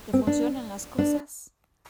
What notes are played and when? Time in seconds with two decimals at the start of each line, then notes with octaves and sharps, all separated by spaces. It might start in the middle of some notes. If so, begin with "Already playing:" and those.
0.13 C4
0.27 D4
0.98 D4